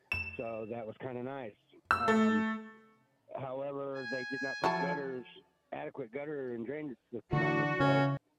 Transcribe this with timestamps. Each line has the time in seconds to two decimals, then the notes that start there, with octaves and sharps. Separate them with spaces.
0.12 E7
1.91 E6
2.08 A3
3.96 G#5
4.64 F3 F#3 E4 F4 A4 A5
7.33 D3 E3 D4 F#4
7.80 C#3 E3 C#4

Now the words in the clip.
So that was kind of nice. Um, however, they did not put gutters, adequate gutter and drainage system on this place.